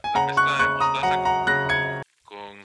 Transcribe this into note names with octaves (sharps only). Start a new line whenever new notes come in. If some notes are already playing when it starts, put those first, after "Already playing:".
G#5
C#3 F#5 A#5
C#6 F#6
C#3 C#6 F#6
A#5 D#6
F#3 F#5 A#5
F#5 A#5
C#3 F#6 A#6
G#6 C#7